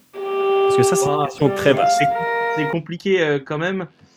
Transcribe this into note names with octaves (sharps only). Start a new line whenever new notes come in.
G4
G3
F5
A#4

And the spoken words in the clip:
Parce que ça, c'est une question très vaste. C'est- compliqué euh, quand même.